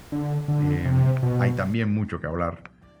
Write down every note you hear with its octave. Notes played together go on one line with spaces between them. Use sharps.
D3
D3
C3
B2